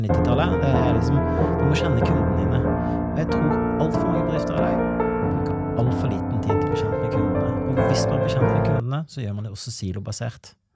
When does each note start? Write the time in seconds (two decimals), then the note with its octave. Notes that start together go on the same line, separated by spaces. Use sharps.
0.09 E1 E2 D3 F3 C5
0.31 C5
0.52 A#4
0.73 E1 E2 D3 F3 E4
1.16 E4
1.37 E1 E2 D3 F3 A#4
1.59 A#4
1.80 C5
2.01 E1 E2 D3 F3 C5
2.65 A#1 A#2 F3
3.29 A#1 A#2 F3 A#4
3.51 A4
3.93 A#1 A#2 F3 E4
4.15 C5
4.36 D5
4.57 A#1 A#2 F3 C5
4.78 A#4
5.00 A4
5.21 G1 F2 D3
5.86 G1 F2 D3
6.49 G1 F2 D3 A4
6.71 A#4
6.92 C5
7.13 G1 F2 D3 C5
7.35 D5
7.56 C5
7.77 A1 A2 F3 C5
7.98 D5
8.20 C5
8.41 A1 A2 F3 A#4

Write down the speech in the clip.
av 90-tallet. Det er liksom, Du må kjenne kundene dine. Og jeg tror altfor mange bedrifter i dag bruker altfor liten tid til å bli kjent med kundene. Og hvis man blir kjent med kundene, så gjør man det også silobasert.